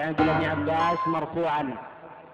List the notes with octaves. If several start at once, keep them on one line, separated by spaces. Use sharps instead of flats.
D#2
G1
G2
C6